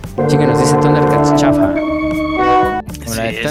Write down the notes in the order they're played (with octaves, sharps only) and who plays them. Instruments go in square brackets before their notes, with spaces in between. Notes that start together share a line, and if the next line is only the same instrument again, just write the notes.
[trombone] D3 [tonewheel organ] A#3 F#4 C5
[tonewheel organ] D4 E4
D#4 C#6
[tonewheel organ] D#4 B4 [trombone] F#4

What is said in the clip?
chingue nos dice Thundercats chafa. Sí,